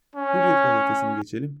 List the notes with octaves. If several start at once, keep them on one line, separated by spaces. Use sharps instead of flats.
C#4